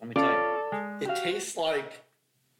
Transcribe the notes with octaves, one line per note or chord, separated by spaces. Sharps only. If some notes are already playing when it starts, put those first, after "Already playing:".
C#4 F4 A4 C#5 D5
G#3
F#4 G4 F5